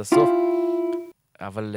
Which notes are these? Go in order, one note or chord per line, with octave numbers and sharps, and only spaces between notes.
E4 F4 G4 F5